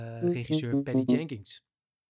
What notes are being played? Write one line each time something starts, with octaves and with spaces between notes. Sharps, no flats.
F3
D#3
C#3
C3
B2